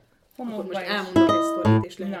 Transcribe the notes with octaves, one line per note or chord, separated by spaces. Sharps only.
E4
D#5
A2